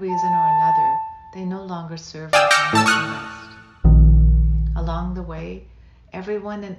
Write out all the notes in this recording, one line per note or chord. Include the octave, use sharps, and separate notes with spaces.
A5
D5 F5 G5 G#5 D#6 E6
D6 E6 F6 G6 A#6 C#7
A2 A5 E6
C#6 D#6 F6 F#6
A#1 D#3